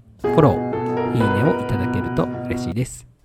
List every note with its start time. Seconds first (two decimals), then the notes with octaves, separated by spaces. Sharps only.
0.24 B2 G#4
0.40 B2
0.57 B2
0.72 B2 A4
0.89 B2
0.97 A#4
1.05 B2
1.20 B2 B4
1.36 B2
1.45 A#4
1.53 B2
1.69 B2
1.85 B2
2.01 B2
2.17 B2
2.34 B2
2.50 B2